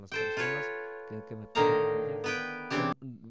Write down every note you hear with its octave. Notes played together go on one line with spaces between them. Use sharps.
A4 C5 G5
F4 B4 C#5
A2 D3 D#3 D#4 F5 A#5
B3 B4 G5
C#3 E3 C4 D4 G4